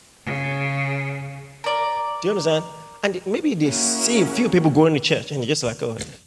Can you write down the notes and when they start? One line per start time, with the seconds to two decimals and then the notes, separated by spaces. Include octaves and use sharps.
0.24 C#3
1.64 A#4 D5
3.64 A#3 C#4 E4 F#4 G#4